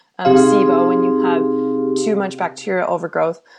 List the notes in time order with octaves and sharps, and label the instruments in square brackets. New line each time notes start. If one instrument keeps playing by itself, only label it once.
[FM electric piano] C3 G4 F5 [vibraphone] C4 D#4 G#4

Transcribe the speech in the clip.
um, SIBO when you have too much bacterial overgrowth.